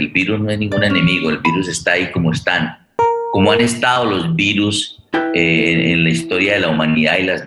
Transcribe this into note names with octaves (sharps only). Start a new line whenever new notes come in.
D5
C#4
B5
A#4
E4 B4 G5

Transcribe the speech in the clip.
el virus no es ningún enemigo, el virus está ahí como están, como han estado los virus en, la historia de la humanidad y las